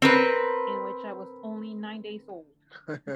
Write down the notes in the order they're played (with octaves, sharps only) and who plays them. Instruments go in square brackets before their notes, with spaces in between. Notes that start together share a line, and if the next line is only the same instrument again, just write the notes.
[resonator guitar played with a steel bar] C4 A#4 B4